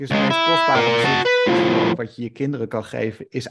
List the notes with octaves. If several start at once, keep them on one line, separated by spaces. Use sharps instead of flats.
C#2 G#3
E4
A#4 D5
F#4 A5
B4
A2 F3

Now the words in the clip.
is het meest kostbare bezit, misschien wel ook wat je je kinderen kan geven, is